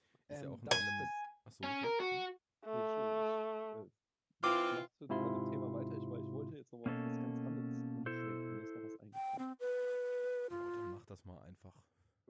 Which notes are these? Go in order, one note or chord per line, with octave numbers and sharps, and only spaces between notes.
G#5
C#4
A#4
F#4
A3
E3 C4 F4 D6
G#2 C3 E4 F4 C6
B2 A#3 C#4 A4
E4 A4 C5
G5
C4
B4
F4